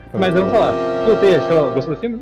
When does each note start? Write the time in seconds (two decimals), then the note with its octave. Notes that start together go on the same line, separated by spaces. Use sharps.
0.17 C3 F3 C#4 G4 A#4 E5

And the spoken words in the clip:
Mas vamos falar, puta, achou, gostou do filme?